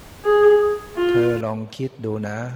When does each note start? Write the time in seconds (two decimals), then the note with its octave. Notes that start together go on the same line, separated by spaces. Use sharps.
0.25 G#4
0.96 F4